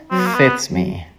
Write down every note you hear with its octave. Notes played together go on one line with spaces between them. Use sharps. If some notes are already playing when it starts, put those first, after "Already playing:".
F#3 C4
B3
A#3
B3
F#3